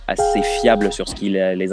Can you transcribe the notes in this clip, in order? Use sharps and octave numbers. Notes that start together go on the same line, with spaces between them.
G#4 F5 G5